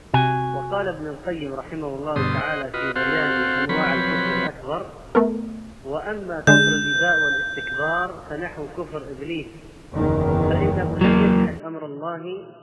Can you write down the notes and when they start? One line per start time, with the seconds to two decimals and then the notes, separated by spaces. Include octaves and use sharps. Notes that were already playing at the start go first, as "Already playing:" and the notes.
0.14 C3 F#4 G#5
2.16 G2 B2 D3 C6 D#6
2.41 C5 D#5 F#5
2.74 F4 F#4 B4 D#5
2.96 C4 F#4 A4 C5 F5 F#5
3.69 F3 F#3 C4 B4 C#5 B5
5.15 A3 B3 A#4
6.47 D3 G#3 D4 G6
9.93 F#1 E2 D#3
11.01 E2 F#3 A#3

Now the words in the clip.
وقال ابن القيم رحمه الله تعالى في بيان أنواع الكفر الأكبر وأما كفر الإباء والاستكبار فنحو كفر إبليس فإنه لم يجحد أمر الله